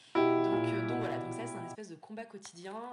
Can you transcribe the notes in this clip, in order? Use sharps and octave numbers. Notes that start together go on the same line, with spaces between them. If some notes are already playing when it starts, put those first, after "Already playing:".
B2 E4 G4
A#2
B2